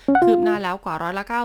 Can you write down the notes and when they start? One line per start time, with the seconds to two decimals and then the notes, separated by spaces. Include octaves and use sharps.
0.08 C#4
0.15 F#5
0.22 F4